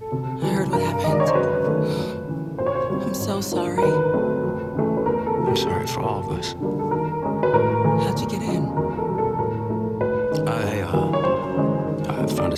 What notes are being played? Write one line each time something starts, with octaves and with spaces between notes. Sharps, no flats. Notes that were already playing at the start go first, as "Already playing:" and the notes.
Already playing: A4
C3
E3 G3
G2 A#4
D#3 G#3 D#5
D5
C#5
C5
F#2 B4
D#3 F#3 A3
F2
C#3 E3
A#2 C5
C#5
C5
G3 C4
G#2
F3 A#3 D4
A#4
D#3 B4
F#3 A3 C4
F2
C#3 E3 A3
B4
E2 A#4
A4
C3 F3 A3
G4
B2 A4
F#3 A#3
F2
D3 G3 A#3
A4
D#3 A#4
G#3 C#4
B4
A2 A#4
E3 A3
E2
C#3 F3 G#3
E2 A#4
A4
B2 G3
A4
A2 A#4
F3 A3
G#2 B4
D#3 G#3 C#4
G2
E3 G3 A#3
C#5
F#2 C5
C#3 E3 G#3
D#3
F#3 A3 C4 D#4
D5